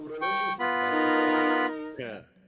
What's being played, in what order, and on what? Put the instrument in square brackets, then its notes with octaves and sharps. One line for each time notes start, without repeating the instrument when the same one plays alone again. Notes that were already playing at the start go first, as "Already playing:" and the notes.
[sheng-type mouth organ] G5 C#6
B3 F4 B5
[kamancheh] D#4 A#4